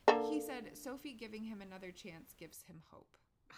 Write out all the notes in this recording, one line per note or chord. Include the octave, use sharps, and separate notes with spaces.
D3 A#3 A4